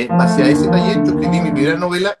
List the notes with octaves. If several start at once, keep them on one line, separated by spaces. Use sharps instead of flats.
F3
A3
D3
D#2
F3
A3
D3
D#2
F3
A3
D3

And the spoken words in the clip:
en base a ese taller yo escribí mi primera novela